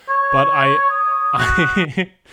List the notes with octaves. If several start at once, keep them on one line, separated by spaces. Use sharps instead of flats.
C#5
D#6
F#4